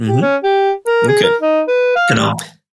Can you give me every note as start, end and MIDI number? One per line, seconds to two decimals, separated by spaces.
0.08 0.18 67
0.22 0.36 61
0.43 0.71 67
0.87 1.06 70
1.08 1.23 68
1.23 1.35 70
1.40 1.62 63
1.68 1.94 71
1.96 2.11 77
2.18 2.28 55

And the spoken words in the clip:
Mhm. Okay. Genau.